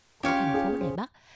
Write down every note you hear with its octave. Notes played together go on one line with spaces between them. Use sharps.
C#4 F4 G4 C#5 F5 C6
F4 G#4
C5